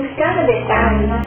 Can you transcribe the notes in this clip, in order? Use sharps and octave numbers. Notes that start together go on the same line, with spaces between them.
B2
C#2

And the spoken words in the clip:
de cada detalhe, nós